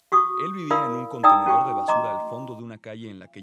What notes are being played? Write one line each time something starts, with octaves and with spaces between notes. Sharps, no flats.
F#4 C#6 D#6
E4 A#4 D5 F5 B5 E6
D#4 D5 G5 A#5 D#6 E6
C#4 F#4 G5 C#6
D#5 A#5 C6 D6